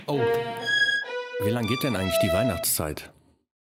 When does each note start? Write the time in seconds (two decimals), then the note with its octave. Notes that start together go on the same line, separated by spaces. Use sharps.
0.17 A#3
0.64 G#6
1.07 B4
1.64 D6
1.96 E5